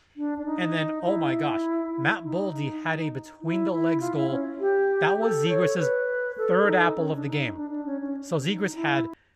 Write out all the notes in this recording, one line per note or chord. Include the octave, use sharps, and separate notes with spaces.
D4
D4
D#4
E4
D#4
D#4
E4
E4
F4
E4
C#4
G4
A4
C#5
B4
A4
D#4
C#4
D4
D#4
D4
D4
C#4
C#4
D#4
E4